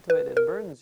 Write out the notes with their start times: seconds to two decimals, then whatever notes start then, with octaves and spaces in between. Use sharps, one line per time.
0.10 B4
0.37 A#4